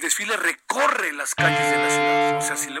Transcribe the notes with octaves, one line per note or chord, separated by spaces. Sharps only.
D3 F5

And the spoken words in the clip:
desfile recorre las calles de la ciudad? O sea, si le